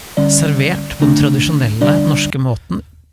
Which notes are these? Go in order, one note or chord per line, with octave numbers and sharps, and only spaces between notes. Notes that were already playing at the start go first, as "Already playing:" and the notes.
D3 G3 C#4 D5
D3 A3 D4
D3 G3 D4 D5